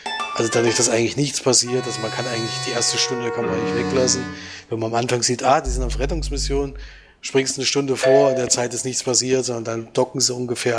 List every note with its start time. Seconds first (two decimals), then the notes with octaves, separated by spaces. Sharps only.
0.06 A5
0.20 D6
0.37 D5
0.53 C5
0.67 A4
1.66 C3 F#4 B4
2.86 A#4
3.40 F#2 D3 B3
5.65 G1
8.03 C5 E5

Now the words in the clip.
Also dadurch, dass eigentlich nichts passiert, also man kann eigentlich die erste Stunde kann man eigentlich weglassen. Wenn man am Anfang sieht, ah, die sind auf Rettungsmission, springst eine Stunde vor, in der Zeit ist nichts passiert, sondern dann docken sie ungefähr